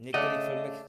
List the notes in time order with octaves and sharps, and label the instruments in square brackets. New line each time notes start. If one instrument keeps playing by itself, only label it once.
[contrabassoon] C#3 [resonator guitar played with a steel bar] A3 D4 [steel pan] D5 F#5 [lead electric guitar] D#5